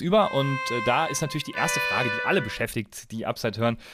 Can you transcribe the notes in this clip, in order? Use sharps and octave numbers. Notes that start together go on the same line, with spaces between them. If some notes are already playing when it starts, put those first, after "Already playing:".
C5
B4 D5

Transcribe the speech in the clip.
über. Und äh, da ist natürlich die erste Frage, die alle beschäftigt, die Upside hören.